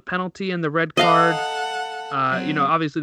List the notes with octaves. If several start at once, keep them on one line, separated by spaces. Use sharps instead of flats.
A4 D#5 F5 F#5 A#5
F#3 C4